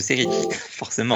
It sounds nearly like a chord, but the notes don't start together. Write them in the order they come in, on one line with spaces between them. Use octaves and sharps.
F3 G4 A3